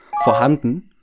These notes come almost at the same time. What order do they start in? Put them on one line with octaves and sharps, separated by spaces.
G#5 D6 F5 C#6 C#5